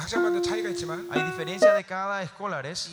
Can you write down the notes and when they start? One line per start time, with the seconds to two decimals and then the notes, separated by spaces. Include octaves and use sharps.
0.16 F4
1.16 F#4
1.62 D#5